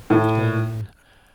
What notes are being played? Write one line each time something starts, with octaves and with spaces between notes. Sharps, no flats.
A2